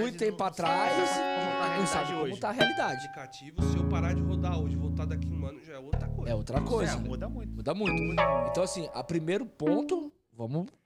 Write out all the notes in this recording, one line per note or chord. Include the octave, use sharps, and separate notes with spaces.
C#4 F#4
G5
E2 A2 C#3
D1
A1
A#1 E3 G#4 D7 D#7
C#5 D5 E5 G#5 A#5 C#6
D4